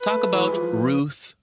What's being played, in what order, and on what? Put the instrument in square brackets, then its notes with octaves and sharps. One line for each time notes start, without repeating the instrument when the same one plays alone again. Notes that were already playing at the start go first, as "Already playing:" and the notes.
Already playing: [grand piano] B4
[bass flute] A3
E3
G#3
F3